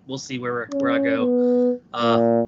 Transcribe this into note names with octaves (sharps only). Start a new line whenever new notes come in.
C#4
B3
A#2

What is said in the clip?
We'll see where where I go. Uh,